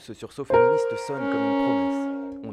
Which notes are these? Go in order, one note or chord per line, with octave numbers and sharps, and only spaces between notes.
A#4 C5
C#4